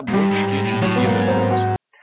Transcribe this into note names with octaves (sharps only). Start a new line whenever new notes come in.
G#2
G2 G3
G#2
G#2
A2
A2 F#3
G#2 B3
A#3
A#3
C4
F#4